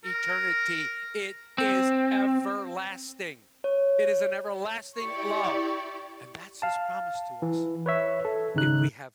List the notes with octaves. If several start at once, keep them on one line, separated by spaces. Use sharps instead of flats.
A#4
C4
C#5
E4 G4 D5 C#6
F5 A5
E3
B4 C#5 E5
A4
G#1 C#3 D#4 F#6